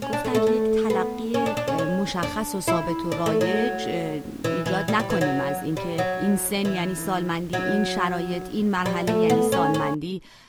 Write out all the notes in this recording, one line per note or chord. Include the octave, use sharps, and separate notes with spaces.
C#4
D4
A3
A3
A3
B3
C#4
D4
D4
C#4
C#4
D4
E4
D4
A3
F#3
E3
E3
G3
G3
E3
F#3
G3
F#3
E3
F#3
G3
A3
B3
C#4
C#4